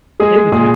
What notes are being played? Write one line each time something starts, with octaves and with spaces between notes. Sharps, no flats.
G#3 G#4
G#3
A#2 G#4